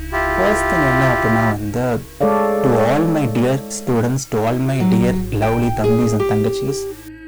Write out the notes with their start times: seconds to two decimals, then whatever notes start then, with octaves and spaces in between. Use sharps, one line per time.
0.12 E4 F4 G4
2.21 G#3 A4 C#5 D5 F5
4.80 F#3
5.42 G5
5.84 G#4
6.20 G4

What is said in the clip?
ஃபர்ஸ்ட் திங் என்ன அப்படின்னா வந்து to all my dear students to all my dear lovely தம்பிஸ் and தங்கச்சிஸ்